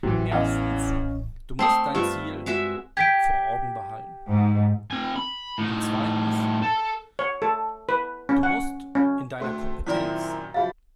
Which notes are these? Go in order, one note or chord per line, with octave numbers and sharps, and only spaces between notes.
A1 C3 E3 F#3
E2 E3 C#4 D#5 F5
A3 C4 A5 C6 D#6
G2 F4 B4 E5
G#3 F#4 E5
G4 G#6 B6 D7
G#2
C4 G#5
B5
A2 D#4
A4
C#5
A4
B4
C#4
F#5
C#4
D2 A3 C4 G#4 C5 C6
F#2 A#2 D#3 C4 E4 A#4 D5 B5
C#3 F3 F#3 G#4 E5 F5 B5 A6